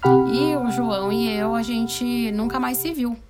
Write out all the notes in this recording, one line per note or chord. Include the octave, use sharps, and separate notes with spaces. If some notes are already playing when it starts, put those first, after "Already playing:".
C3 G4 F#5 B5 F6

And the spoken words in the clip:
e o João e eu, a gente nunca mais se viu.